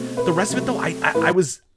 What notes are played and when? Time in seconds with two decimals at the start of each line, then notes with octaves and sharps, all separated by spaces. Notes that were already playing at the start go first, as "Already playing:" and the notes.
Already playing: B2 A3 C4
0.17 B4
0.50 C3 F#3 A3
1.15 A2 E3 B4